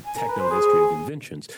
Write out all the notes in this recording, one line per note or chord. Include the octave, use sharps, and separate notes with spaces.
G#5
A#4
B4
C5
G#4